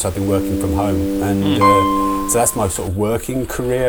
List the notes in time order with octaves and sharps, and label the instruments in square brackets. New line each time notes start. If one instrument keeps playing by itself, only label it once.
[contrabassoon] G2
[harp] C6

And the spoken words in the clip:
So I've been working from home. And uh, so that's my sort of working career.